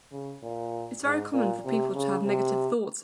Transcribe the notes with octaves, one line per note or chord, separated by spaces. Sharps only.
C#3
A#2
G#2
A#2
C3
C#3
C3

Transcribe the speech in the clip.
It's very common for people to have negative thoughts